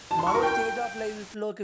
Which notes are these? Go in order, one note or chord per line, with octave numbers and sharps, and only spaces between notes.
A5
C6
C#6
A#4
G5